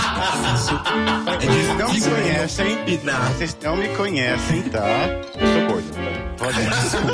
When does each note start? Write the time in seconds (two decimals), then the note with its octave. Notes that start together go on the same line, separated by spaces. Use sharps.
0.33 D3 G3 A#3 C#4 F4
0.89 A3 D4 A4
1.45 A3 E4 G4 C#5
2.01 D3 F3 C#4 F4
2.58 A3 D4 A4 C#5
3.14 A3 E4 A#4 D5
3.70 C#4 E4 G4 C#5
4.26 A#3 C#4 E4
4.83 C#4 F4 C#5
5.39 F3 A3 D4 G4 D5
5.95 F3 C#4 G4 C#5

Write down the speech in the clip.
É difícil. Vocês não me conhecem. Vocês não me conhecem, tá? Eu sou gordo, pai. Pode